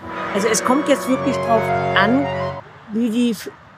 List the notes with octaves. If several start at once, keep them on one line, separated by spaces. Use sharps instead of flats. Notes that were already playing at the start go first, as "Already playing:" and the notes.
Already playing: A#2 F#3 B3 E4
D#6
C#6
D6
C#6
F#2 C#3 F#3 D6
C#6
C6
G#5
F#5
F5
F#5
A#5
B5
C6